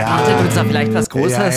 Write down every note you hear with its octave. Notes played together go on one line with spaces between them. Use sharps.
E3
D3
C3
A#2
A2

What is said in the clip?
Erwartet uns da vielleicht was Großes?